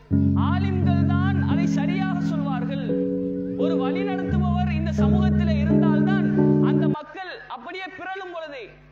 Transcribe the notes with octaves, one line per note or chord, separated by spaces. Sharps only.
F#2 C#3 G#3 C#4
F#2 C#3 G#3 C#4
E3 G#3 C#4
E3 G#3 C#4
F#3 C#4 G#4 B4
F#3 C#4 G#4 B4
E2 D3 G#3
E2 D3 G#3
D3 G#3 D4 F#4
D3 G#3 D4 F#4